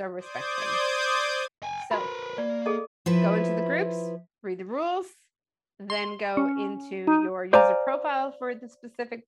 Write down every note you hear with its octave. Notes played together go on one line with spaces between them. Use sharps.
C5 D5 D6 D#6 G6 G#6
G5 G#5
F#4 A#4 B4 B5
A#3 D5
G#4 A4 D#5
F3 E4 B4
C6
C#4
D#4
C5 D5 F5 G#5 A#5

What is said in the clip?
a respect thing so go into the groups read the rules then go into your user profile for the specific